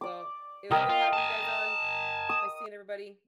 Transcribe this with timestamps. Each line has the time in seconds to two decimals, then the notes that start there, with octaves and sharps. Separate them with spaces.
0.01 D5 D6
0.71 C2 A#4 D#5 G5
0.89 F4
1.13 G#5 A5
2.29 D#6